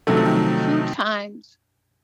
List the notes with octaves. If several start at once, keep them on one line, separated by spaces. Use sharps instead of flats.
C3 D#3 F#3 A3
F3
D#3